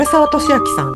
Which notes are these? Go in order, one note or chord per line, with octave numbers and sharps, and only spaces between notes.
D5 D6
D6
D#4
D#6
G4
D6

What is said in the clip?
唐沢俊明さん。